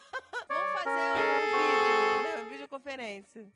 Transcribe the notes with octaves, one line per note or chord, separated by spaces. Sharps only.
C#5 D5
C#4 A#4
G#4 A4
C4 F#4